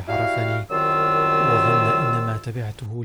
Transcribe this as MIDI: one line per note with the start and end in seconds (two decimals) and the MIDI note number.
0.08 0.58 55
0.08 0.58 64
0.08 0.58 66
0.08 0.58 77
0.71 2.44 36
0.71 2.44 42
0.71 2.44 51
0.71 2.44 65
0.71 2.44 88